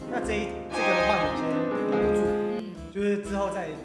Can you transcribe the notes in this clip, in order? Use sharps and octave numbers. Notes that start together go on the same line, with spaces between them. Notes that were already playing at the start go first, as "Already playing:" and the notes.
Already playing: D#3 F3 G3 G#3 C4 D#4
D4 F4
D4 D#4 F4 G4 C5 D#5 G#5
D4
C4 D#4
B3 D4
G#3 C4
F3 G#3